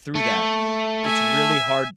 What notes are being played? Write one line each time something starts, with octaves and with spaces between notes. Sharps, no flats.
A3
E5 G#5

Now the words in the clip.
through that." It's really hard